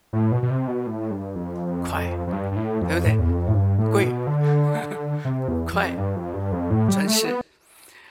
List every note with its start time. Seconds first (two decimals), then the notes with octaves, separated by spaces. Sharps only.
0.13 A2
0.32 B2
0.43 B2
0.50 C3
0.67 B2
0.87 A2
1.11 G2
1.35 F2
2.27 F2
2.33 G2
2.52 G2
2.56 A2
2.81 F2
3.05 A2
3.19 E2
3.30 F2
3.48 A2
3.54 G2
3.78 A2
4.03 B2
4.27 D3
5.25 C3
5.48 E2
5.73 F2
5.97 G2
6.16 F2
6.34 G2
6.52 F2
6.71 A2
6.89 G3
7.07 A3
7.25 B3